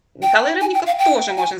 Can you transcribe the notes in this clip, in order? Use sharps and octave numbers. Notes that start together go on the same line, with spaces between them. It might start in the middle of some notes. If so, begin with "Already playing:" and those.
G5
G#5
G5
F5
G5
G#5